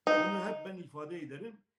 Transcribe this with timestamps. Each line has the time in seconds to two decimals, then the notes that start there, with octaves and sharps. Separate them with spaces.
0.07 D#4